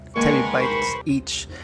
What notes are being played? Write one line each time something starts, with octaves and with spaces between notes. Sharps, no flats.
D#3 G#3 A#3 D4 A#4 B4 G#5 C#6
C5 B5 C#6